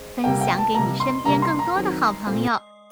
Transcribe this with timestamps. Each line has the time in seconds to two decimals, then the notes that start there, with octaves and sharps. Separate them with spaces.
0.24 C3 G3 A#3 G5
0.41 G5
0.58 A5
0.75 C3 G3 A#3 A#5
1.00 C6
1.25 C3 G3 A#3 A#5
1.42 C6
1.59 A#5
1.76 D#3 F#3 C4
2.27 A#2 A3 C4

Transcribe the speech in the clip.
分享给你身边更多的好朋友，